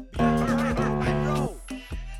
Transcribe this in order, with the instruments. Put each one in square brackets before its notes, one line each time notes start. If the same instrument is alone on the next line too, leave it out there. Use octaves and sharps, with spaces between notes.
[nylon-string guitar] D#2
D#2
D2
D2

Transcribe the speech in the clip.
My bro.